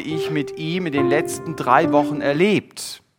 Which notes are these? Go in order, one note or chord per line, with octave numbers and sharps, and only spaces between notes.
G4
F4
D4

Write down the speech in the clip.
ich mit ihm in den letzten drei Wochen erlebt,